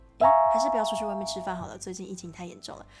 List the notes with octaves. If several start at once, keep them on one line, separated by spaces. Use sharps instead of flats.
E5 F5 G#5 A#5 C#6